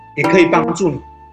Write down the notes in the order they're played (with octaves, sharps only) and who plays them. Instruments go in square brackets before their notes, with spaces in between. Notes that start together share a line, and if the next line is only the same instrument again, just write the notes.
[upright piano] E3 [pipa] G3
[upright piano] A#3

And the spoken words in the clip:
也可以帮助你